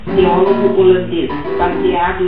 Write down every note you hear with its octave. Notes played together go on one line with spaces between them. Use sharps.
F3 F#3 A3 C#4 G4
C2 G3 A#3 D#5 E5 B5
A#2
D3 D4 A4 B5
E4 F#4 G4 B4
C4 D#4 G4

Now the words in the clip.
teólogo holandês. Baseado